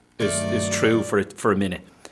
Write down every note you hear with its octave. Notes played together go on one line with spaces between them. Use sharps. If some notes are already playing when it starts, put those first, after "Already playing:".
G2 D#3 F#3 A3 D5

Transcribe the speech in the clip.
is, true for it for a minute,